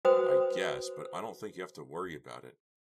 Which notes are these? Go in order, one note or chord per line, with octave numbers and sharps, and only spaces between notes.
F#4 B4 C5 G5 D#6